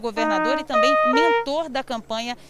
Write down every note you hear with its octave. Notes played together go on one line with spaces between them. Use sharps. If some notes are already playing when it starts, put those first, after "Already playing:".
D#4
D#5
A#4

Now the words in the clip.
governador e também mentor da campanha